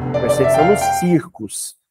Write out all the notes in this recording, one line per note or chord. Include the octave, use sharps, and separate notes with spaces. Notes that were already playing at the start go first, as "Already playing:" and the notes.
Already playing: F1 E2 D3
D5
D5
E5
G5
F5
G5